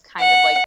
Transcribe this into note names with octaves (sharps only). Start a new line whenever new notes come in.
F#5